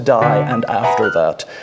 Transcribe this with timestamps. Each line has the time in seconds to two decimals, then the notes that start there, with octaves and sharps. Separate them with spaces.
0.21 B2 D3 B6
0.52 D#6
0.83 B4 E5 F#5 G#5 A#5
1.03 F6 F#6